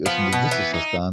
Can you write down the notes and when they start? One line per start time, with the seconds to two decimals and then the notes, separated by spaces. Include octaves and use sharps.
0.06 F3 B3
0.33 B2
0.51 E3
0.74 D#4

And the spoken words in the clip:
ist und du wusstest das gar